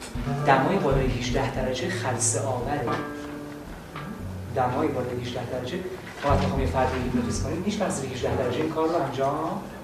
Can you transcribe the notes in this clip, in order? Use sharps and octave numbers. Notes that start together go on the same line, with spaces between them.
B2
C#3
D3
E3
C#3
D3
C#3
B2
B2
A2
G2
D3
E3
D3
F#2
F#2
E2
E2
B2
A2
G2
F#2
E2
F#2
G2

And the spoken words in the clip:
دمای بالای 18 درجه خلسه آوره دمای بالای 18 درجه. وقتی می‌خوام یه فرد رو هیپنوتیزم کنیم. هیچ بحث 18 درجه این کار رو انجام